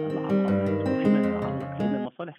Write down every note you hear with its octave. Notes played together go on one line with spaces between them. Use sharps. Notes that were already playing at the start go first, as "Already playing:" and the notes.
Already playing: D#3
C4
G3
G2
D#3
C4
G#3
F2
C#3
F2
G#3